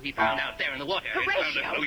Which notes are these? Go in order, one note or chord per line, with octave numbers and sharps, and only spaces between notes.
E5 G5 A5 B5 C#6